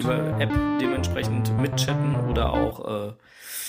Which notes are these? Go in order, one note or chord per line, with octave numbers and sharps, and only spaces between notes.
D#3
A2
D4
F4
F2
A2
C3
C3
D3
B2
C#2
D4